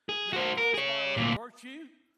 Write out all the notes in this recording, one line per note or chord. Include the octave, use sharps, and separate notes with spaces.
G#4
F#4 C5
A#4
G#4 C#5
D2 A#2